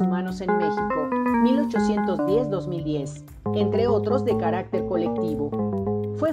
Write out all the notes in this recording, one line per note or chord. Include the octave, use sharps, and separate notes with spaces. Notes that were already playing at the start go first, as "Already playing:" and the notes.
Already playing: F#3
G#3
G#3
G#3
C4
B3
B3
A#3
G#3
G#3
D3
G#2
G#2
G2
G#2
G#2
A2
A2
A2
A2
A#2
A2
A2
G#2
G2
G#2